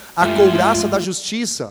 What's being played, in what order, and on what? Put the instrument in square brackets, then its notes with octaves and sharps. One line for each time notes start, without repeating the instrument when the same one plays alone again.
[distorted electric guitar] G2 [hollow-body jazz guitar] G#3 A3 G4 [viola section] F4 [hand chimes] E5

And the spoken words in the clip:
A couraça da justiça.